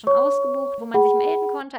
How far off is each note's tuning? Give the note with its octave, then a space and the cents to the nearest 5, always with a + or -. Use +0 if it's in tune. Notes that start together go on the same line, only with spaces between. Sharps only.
C#5 +5 C#6 +25
G#4 +0 F#5 +30 B5 -10